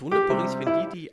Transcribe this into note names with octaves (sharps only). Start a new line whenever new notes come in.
G4
C3 G3
E4